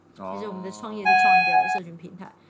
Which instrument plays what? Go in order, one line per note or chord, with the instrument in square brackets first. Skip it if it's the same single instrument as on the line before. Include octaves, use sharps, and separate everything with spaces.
[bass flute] F#5 [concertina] G#5